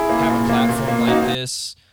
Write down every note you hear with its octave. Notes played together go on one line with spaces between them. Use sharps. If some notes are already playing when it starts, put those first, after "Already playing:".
Already playing: E4 G#4
A#3
A#2
A#3
A#2
A#3
A#3 D#4 F#4